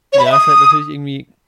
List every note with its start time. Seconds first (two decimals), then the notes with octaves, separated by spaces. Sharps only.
0.13 C#5
0.19 B5
0.25 E5
0.32 D#6